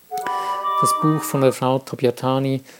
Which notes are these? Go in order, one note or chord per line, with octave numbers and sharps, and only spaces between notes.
G#4 A4 F#5
G4 D5 B5
D#5 B5 D6
D#4